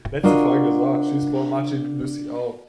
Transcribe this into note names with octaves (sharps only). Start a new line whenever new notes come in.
D4 F4 F#4 A#4 D#5